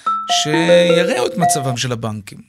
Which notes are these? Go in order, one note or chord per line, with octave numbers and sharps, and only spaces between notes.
E6
F5
E4
C5
B4
F5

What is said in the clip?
שיראו את מצבם של הבנקים.